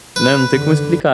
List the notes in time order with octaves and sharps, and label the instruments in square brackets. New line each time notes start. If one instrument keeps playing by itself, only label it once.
[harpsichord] B4
[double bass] D3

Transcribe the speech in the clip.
né, não tem como explicar.